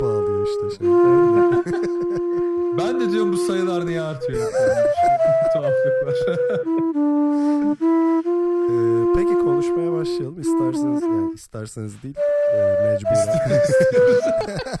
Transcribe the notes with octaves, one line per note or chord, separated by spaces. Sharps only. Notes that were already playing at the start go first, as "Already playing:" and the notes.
Already playing: G#4
F4
F4
B4
A4
C5
D5
F5
E5
D5
C5
B4
B4
E4
D4
E4
F4
E4
E4
D4
F4
E4
D5
E5
E5
D5
C5
B4
E5